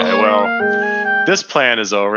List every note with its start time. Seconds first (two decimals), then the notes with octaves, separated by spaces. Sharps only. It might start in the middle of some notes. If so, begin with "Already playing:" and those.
Already playing: A#3
0.09 C#5
0.27 D#5
0.44 F5
0.60 G#3 G5
0.83 G#5
1.05 G5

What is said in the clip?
okay, well, this plan is over.